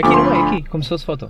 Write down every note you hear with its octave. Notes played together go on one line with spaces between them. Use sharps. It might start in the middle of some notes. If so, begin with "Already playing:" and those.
D2 D3 F3 A3 D6
C6
B5
B5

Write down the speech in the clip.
Aqui no meio, aqui, como se fosse foto.